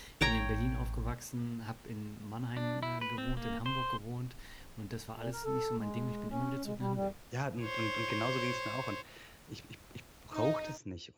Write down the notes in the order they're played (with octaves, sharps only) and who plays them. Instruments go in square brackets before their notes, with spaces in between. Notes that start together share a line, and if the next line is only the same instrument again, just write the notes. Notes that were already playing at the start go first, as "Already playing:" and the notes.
[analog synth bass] A1 [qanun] C#5 G5 A#5
[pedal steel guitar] D4
E4
B4
C4
A#3
C5
[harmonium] A#2
A#4
A4
G#3
C#4
G#3
G3
G3
[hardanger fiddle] C5 C#5
[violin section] D#4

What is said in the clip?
Ich bin ja in Berlin aufgewachsen, habe in Mannheim äh, gewohnt, in Hamburg gewohnt und das war alles nicht so mein Ding und ich bin immer wieder zurück nach Lübeck. Ja, und, und, und genauso ging es mir auch. Und ich, ich, ich brauche das nicht.